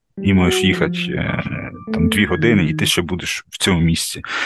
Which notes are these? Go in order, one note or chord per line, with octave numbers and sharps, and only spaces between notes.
G3
F#4
F3
D6
A3
G#6
D#3